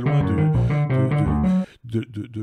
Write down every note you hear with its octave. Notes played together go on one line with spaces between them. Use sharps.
D3
F#2
D#3
A#1
D3
C3
D3
D2
F#3